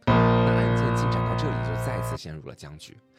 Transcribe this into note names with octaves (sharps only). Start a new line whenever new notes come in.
A#1 F3 A#3